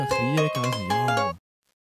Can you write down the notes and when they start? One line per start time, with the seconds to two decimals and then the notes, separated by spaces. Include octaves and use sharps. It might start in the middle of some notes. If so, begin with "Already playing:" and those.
Already playing: G#4
0.11 C5
0.37 D#5 C#6
0.55 C#6
0.64 C5
0.72 C6
0.90 G#4 C6
1.08 F5
1.17 C#5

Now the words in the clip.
kriegen, also ja.